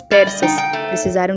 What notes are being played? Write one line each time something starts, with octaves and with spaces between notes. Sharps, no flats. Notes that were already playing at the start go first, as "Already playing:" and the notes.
G3 D5
D#5
D#4 G5
G5
A3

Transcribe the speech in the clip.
persas precisaram